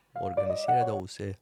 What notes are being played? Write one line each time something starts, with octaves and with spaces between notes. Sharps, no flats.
F5
D5
D#5
F#5
C#5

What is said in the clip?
organiserade oss.